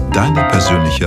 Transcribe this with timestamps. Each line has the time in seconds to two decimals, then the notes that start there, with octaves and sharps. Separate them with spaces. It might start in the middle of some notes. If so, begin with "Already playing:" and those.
0.12 D4 A#5
0.36 C4 C5 E5 F5 D#6
0.66 C#5 B5